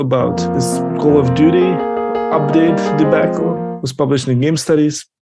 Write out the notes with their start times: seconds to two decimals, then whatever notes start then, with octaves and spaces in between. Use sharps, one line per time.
0.20 F2 A#3
0.37 F3
0.55 F3
0.72 C3
0.90 F3 A#3
1.09 F2
1.25 C4
1.44 C4
1.61 A#3 G#4
1.79 G#4
1.97 G#4
2.15 G#4
2.33 G3
2.50 D#4
2.68 G3
2.86 G#4
3.03 G#3 C4
3.21 F3
3.39 F3 A#3
3.56 F3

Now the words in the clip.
about this Call of Duty update debacle, was published in Game Studies.